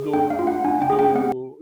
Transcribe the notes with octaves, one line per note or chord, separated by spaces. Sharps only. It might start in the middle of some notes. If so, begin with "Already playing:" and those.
Already playing: G#4
D4 G5
F5
F4
F#5
D4 G#5
G5
G#4
G5
C4 F#5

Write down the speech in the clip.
do, e do,